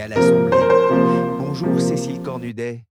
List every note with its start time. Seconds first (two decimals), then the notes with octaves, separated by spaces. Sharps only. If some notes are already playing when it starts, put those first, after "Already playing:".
0.15 C3 F3 A#3 A#4
0.52 C5
0.61 A#4
0.70 C5
0.89 C3 F3 A#3
1.63 C3 F3 A#3